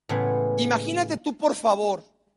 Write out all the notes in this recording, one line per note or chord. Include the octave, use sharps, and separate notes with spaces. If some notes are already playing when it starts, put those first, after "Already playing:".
A2 C#3 E3 G#3 B3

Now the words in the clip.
Imagínate tú, por favor,